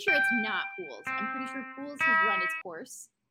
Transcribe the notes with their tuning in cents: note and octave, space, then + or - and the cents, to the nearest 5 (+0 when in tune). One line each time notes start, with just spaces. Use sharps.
G5 +0
C4 +5
E4 -40